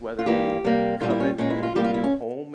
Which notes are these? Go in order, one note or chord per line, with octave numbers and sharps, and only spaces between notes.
F4
G2 E3 G3 A#3 G4
C3 G3 A#3
A#2 G3 A#3 F4
E4
C#4
A#2 G#3 C#4
E4
F4
C3 G3 A#3 G4
F4
E4
C#4